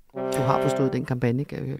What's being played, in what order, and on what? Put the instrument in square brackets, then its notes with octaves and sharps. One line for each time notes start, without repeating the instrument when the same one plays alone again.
[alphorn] C3 [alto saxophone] G3